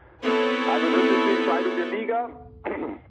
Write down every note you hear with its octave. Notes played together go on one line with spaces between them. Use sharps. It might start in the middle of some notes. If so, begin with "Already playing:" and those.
B3 C4 E4 A4 B4 C#5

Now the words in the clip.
Also das ist die Entscheidung der Liga.